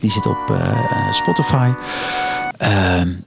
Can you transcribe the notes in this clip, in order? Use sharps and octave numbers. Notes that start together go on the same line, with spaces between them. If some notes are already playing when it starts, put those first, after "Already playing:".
A#3 D4 F#4 B5
A#5
B3 D4 F#4
F#5